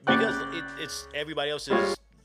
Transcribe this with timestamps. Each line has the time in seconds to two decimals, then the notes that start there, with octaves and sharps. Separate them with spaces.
0.07 C#3 D5 G5 F#6
1.70 G3 G#3 F4 C#5 F5